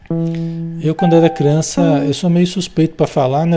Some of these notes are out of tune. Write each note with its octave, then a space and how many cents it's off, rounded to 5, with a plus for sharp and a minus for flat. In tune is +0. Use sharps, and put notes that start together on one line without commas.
E3 +10
G5 -5
C#4 +10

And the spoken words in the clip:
eu, quando era criança, eu sou meio suspeito para falar, né?